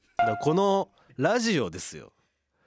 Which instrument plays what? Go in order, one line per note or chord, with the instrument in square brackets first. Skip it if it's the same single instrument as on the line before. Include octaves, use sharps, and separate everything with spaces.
[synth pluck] F5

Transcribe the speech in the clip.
だからこのラジオですよ。